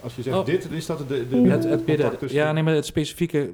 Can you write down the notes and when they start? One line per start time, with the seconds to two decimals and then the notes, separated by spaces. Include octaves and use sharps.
1.34 B3
1.45 F#3
1.55 E4